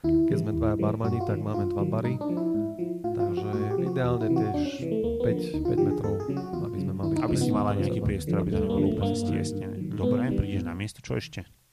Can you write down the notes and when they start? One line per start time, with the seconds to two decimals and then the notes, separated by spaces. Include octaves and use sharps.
0.04 D#2 E4
0.30 C#3 E3 G3
0.53 D#2
0.79 C#3 E3 G3
1.03 G2 F#4
1.20 F4
1.29 D#3 F#3
1.54 G2 F4
1.79 D#3 F#3
2.04 G#2 D#4
2.21 D4
2.29 F3
2.37 E4
2.54 G#2
2.79 F3
3.04 A2 F4
3.20 F4
3.28 F3
3.37 F#4
3.53 A2 F#4
3.70 G4
3.78 F3
3.86 F#4
4.03 E2 F#4
4.21 E4
4.29 C3 E3
4.36 F#4
4.54 E2 D4
4.65 C#4
4.79 C3 E3
4.91 A3
5.03 D2 A#3
5.20 B3
5.28 D3 F3
5.37 A#3
5.54 D2 D#4
5.65 F4
5.78 D3 F3 G4
5.91 G#4
6.04 E2 A4
6.20 G#4
6.28 C#3 F#3
6.37 F#4
6.53 E2 F4
6.78 C#3 F#3
7.03 D#2 E4
7.16 D#4
7.28 C#3 F3 D#4
7.41 B3
7.52 D#2
7.78 C#3 F3
8.03 D2
8.27 D3 F3
8.52 D2 A3
8.70 A#3
8.77 D3 F3
8.86 A3
9.03 G2 A#3
9.28 D#3 F#3
9.52 G2
9.77 D#3 F#3
10.03 G#2 B3
10.28 D#3 G3
10.53 G#2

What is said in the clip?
keď sme dvaja barmani, tak máme dva bary. Takže ideálne tiež 5, 5 metrov, aby sme mali... Aby si mala nejaký seba, priestor, aby, aby to nebolo úplne stiesnené. Mm-hmm. Dobre, prídeš na miesto, čo ešte?